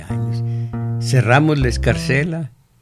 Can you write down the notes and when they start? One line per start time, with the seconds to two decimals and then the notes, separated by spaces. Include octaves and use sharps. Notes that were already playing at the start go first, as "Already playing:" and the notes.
0.10 A#2
0.73 A#2
1.61 C2
1.90 E3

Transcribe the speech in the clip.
años. Cerramos la escarcela,